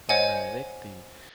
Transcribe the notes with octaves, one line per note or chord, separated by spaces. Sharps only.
C5 C#5 D#5 F#5 G#5